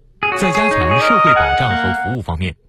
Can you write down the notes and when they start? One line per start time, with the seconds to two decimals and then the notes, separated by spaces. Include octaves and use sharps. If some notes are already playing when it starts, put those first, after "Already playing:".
0.23 G#4
0.32 F#4 C#5
0.43 G#4
0.55 G#4
0.71 D#4
0.81 F#4
0.91 G#4
1.01 A#4 D#5
1.27 A#4
1.36 G#4 F#5
1.71 A#3